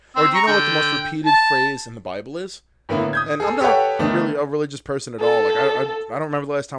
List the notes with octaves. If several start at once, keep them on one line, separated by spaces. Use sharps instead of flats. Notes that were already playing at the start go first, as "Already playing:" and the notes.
C4 E6
A#5 C#6
D3 G5
A5
A2 D3 A#3 B3 E4
D#6 G6 G#6
G#4 A4
G4 A4 B4 C#5 F#5 G5
D3 D#3 A3 B3 D4
A4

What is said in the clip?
or do you know what the most repeated phrase in the bible is and i'm not really a religious person at all like i i, I don't remember the last time